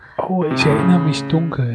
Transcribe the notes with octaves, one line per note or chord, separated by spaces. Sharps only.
D#3
C3
F2
A2
C#3